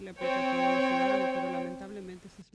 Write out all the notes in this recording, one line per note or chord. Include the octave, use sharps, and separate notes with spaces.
C4 C#5 G5